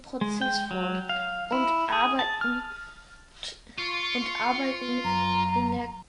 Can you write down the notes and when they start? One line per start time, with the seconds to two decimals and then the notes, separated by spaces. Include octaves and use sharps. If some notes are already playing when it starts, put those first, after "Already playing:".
0.21 G#3
0.41 G5
0.71 F#3
1.09 F5
1.52 E4
1.92 G#4
2.19 A5
2.41 F6
3.78 F4 C#6
4.81 B3
5.05 F#2 A#5